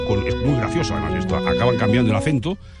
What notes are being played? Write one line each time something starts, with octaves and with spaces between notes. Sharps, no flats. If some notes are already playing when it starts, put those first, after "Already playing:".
Already playing: C#2 B3 B4
F#4
B2
E4 G#4
G#2
G#2
F#3
F#4 B4
B2
B2
B3
C#4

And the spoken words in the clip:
con- es muy gracioso además esto, acaban cambiando el acento